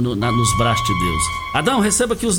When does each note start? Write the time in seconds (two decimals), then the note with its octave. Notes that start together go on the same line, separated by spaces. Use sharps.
0.21 C6 C#6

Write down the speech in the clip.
no- na- nos braços de Deus. Adão, receba aqui os